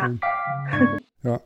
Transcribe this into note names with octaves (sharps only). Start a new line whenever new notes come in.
F5 G5 D6 B6
C#3
G#2 D4 C#6 G#6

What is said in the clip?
schön. Ja.